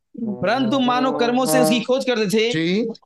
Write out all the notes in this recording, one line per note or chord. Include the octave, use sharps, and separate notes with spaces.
B2
C3
D3
D#3